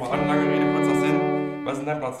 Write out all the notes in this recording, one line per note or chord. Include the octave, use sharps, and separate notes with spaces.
D3 F#3 D4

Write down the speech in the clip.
mal an. Lange Rede, kurzer Sinn. Was ist denn dein Platz